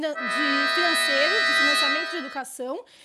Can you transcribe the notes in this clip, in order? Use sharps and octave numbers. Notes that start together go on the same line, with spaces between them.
B3 G4 D#5 E5